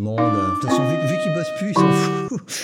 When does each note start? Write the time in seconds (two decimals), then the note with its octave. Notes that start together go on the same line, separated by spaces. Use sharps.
0.18 D4 D#4 D5 F5 D6
0.68 C4 C#4 F4 D#5
1.76 D3 F#3 E4 F#4 G4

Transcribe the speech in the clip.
monde. De toute façon, vu, vu qu'il bosse plus, il s'en fout.